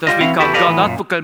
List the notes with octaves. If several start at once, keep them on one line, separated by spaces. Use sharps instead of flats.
G3 F4 D#5
E3 C4 E4 F#4 F5
E2 E4 F#4 G4 A4 B4
G4 A4 B4 D5 D#5 F5
A2 E3 B3
F#2 A#2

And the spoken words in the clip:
tas bija kādu gadu atpakaļ,